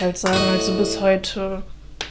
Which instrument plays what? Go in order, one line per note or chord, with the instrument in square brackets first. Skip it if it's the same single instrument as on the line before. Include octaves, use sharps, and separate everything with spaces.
[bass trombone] A2 [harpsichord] F#4 D#5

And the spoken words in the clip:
halt sagen, also bis heute,